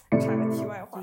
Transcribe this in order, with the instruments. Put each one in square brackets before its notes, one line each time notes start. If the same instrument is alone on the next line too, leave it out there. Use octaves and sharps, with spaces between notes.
[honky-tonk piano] A2 C3 D5 C#7